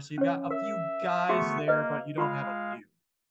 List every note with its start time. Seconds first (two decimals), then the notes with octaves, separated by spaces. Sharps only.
0.18 C#4 C#5
0.51 A#4 E5
1.29 A3 B3 F#4 G#4 E5 C#6
1.68 A#3 B4 D#5
2.18 G#3 F4 F5 B5